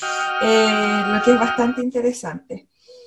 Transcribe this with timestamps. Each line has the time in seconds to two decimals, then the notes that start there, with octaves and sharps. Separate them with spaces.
0.02 F#4 D#5 G5 F6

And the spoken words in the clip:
eh, lo que es bastante interesante.